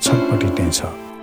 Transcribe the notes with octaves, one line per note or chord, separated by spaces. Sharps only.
C#4 D4 E4 F4 C5